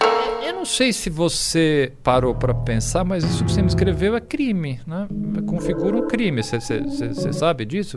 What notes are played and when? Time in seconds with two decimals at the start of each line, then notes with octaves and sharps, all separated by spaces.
0.01 A3 A#3
2.11 D#1 D4
3.23 E2 G2 B2 F3
3.44 D2
5.10 D#3 G#3
5.58 D4 E4 A4 B4 C5
6.39 G#5
6.69 C#4 D4
7.18 D3 E3 G3 F#4 C#5